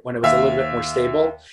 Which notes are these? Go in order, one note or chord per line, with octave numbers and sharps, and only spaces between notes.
D#2 E5 F5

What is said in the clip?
when it was a little bit more stable,